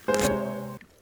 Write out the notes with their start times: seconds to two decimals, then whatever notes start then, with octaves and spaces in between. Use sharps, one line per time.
0.08 G#3 C5
0.24 C3 C#5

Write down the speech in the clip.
three o'clock.